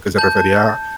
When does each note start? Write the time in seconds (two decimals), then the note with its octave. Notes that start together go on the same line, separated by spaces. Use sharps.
0.18 A5 G6
0.37 A5